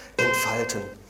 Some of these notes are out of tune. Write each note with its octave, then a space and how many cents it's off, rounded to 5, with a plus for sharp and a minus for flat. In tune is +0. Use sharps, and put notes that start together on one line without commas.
C5 -20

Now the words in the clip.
entfalten.